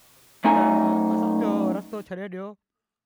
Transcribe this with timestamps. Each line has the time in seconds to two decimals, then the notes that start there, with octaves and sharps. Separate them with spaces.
0.44 F#2 A3 D#4 G#5